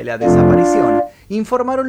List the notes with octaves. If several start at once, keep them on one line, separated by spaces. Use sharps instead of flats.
F2 C3 F3 A3 D4 F4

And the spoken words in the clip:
y la desaparición, informaron